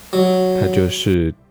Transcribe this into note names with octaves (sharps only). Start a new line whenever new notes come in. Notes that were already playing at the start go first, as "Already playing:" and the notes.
F#3